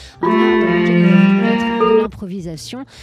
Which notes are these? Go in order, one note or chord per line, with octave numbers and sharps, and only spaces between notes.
F4
A3 G4
F3
G3
A#3
A4